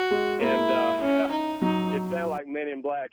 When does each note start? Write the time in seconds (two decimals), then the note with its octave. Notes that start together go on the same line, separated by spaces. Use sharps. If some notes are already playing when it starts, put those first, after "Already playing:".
Already playing: F#4
0.11 G#3
0.41 A#3 E4
1.02 C#4
1.31 D#4
1.62 F#3 D#4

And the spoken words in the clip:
and uh, it sounded like Men in Black.